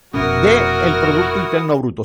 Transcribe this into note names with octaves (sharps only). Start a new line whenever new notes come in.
F1 B2 C#4 E4 F#4 A#4 F#5 D#6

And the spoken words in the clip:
del Producto Interno Bruto.